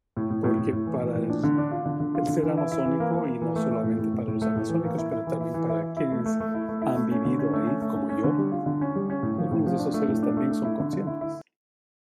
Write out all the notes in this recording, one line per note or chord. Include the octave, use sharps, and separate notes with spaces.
A2
A2
A2
A2
A2
E3
E3
A2
D4
D3
D4
F4
D3
D3
F4
D3
E3
E4
E4
E3
A#3
A#3
A#3
E3
A3
A3
A2
A2
A2
A2
A3
A2
E3
A#3
E4
E4
E3
E4
E3
E4
E4
E4
A3
A3
A3
E4
A3
E4
A3
C#4
D3
C#4
A3
C#4
A3
C#4
C#4
D3
G3
F4
D3
C#4
G3
C#4
A2
F3
A2
F3
D4
A3
A2
D4
A3
A3
E4
D3
D3
E4
E4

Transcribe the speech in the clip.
Porque para el el ser amazónico, y no solamente para los amazónicos, pero también para quienes han vivido ahí, como yo, algunos de esos seres también son conscientes.